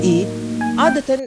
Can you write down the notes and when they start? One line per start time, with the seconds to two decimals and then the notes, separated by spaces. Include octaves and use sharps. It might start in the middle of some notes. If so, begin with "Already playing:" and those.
Already playing: A2 F#3 A#3 D#4
0.61 G#5
0.86 G5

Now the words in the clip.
إيه عادة